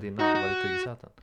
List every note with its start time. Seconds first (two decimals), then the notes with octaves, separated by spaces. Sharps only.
0.19 D#4 F#4
0.35 F#4